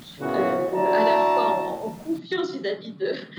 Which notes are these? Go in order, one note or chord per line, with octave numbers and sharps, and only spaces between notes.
A#2 C#3 B3 E4 F#4
D4 E4 F#4 D5 A5 A#5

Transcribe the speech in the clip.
euh, à la fois en, confiance vis-à-vis de,